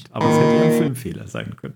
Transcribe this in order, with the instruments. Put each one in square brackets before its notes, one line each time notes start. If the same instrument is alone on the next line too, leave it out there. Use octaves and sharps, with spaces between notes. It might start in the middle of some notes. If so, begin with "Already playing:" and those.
[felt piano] A#2 A#3 B5 [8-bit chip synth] D#3